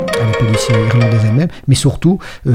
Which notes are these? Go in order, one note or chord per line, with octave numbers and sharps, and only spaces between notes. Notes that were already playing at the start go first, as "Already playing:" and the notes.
Already playing: F3 C4
D#5
A#4 C#5
A#4 C#5
G#4 C5
C5
A#4 C#5
D#5 G5